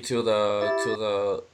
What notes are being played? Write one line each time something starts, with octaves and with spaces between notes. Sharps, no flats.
E4 G4 A6